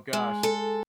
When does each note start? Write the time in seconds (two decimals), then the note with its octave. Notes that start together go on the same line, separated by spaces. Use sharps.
0.13 G#3
0.43 A4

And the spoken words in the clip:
gosh.